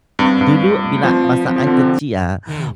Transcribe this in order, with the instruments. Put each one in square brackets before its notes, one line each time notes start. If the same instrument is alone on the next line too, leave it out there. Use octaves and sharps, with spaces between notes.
[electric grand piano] G2 [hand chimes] C4
[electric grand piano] G2 [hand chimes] F5
[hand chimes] F4
A3
[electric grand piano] F3 [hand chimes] C4
[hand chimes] F5
[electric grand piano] F3 [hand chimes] C4
[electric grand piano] F3
[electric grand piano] D3 [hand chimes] C4
[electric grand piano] C3